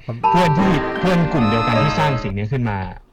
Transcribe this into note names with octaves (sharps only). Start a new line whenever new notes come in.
G4 A#4 A5 B5
F2 A2 D#3 C4 D#5
A#3 D4 F4 G6
F#5 D#6 E6
G#2 C#5 D#5